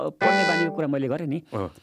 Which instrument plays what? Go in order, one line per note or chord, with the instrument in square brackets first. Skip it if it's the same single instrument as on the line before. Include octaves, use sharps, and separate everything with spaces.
[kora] G3 A3 [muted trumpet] B4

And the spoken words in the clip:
पढ्ने बानीको कुरा मैले गरेँ नि।